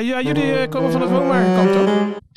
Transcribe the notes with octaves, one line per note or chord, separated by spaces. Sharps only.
D3
D#3
E3
F3
F#3
F3
F#3
G3
G#3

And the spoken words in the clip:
Ja, jullie komen van het woonwagenkamp, toch?